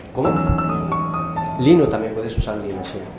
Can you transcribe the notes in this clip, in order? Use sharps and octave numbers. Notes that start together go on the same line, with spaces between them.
E2 D#3 F#3 C#4 E6
E6
E6
E6
D#6
C#6
D#6
A5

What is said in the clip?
¿Cómo? Lino. Lino también puedes usar lino, sí.